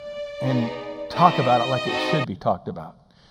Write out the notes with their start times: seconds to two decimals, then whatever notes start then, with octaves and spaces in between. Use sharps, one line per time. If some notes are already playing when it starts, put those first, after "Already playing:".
Already playing: D5
0.42 B3 D#4 G#4
1.14 A3 C4 E4 G4 D#5
1.86 C4 D#4 F#4 A4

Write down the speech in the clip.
and talk about it like it should be talked about.